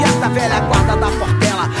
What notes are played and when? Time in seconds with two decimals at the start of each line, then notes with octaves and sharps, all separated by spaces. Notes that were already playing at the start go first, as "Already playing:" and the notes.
Already playing: E3 A5
0.08 B3
0.30 B3
0.50 D2
0.71 D4
0.92 A3